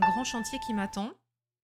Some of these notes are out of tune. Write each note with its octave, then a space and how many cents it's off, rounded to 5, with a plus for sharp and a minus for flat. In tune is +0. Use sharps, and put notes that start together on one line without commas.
A5 +0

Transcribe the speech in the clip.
grand chantier qui m'attend